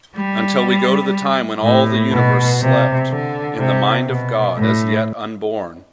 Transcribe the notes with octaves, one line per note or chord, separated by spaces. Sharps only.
G3
A2
B2
C3
D3
C3
B2
A2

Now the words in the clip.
until we go to the time when all the universe slept in the mind of God as yet unborn